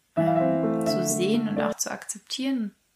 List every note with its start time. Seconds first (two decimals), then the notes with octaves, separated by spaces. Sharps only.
0.17 E3 E5
0.26 F5
0.36 C4 E5
0.63 A3
0.86 D3 E5
1.10 A3
1.34 A3
1.56 A3 D5